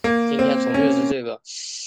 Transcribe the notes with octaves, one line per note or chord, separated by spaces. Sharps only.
A#3
C4
C#4